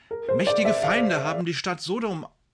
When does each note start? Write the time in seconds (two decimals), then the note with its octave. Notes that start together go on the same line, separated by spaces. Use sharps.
0.11 A#4
0.29 C5
0.47 D5
0.65 E5
0.83 F5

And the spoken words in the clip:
Mächtige Feinde haben die Stadt Sodom